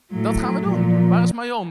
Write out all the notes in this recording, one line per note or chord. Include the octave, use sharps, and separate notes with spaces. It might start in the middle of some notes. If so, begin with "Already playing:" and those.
A2 F#3
A#2 F3